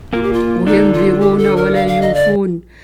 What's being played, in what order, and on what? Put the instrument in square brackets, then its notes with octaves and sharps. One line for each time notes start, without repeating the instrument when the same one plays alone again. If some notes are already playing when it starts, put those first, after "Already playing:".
[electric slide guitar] A#2 A#3 [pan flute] F4
[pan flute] G4
F4
[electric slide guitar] D3 D4 [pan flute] D#4
[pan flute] F4
G4
A4
A#4
F5
F5
D#5
D5